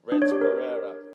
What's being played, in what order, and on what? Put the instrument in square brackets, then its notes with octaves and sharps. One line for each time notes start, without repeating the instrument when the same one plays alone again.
[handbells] D4
C#5
G4
A#4